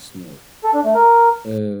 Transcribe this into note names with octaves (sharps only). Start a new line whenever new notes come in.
A4
D4
A3
A#4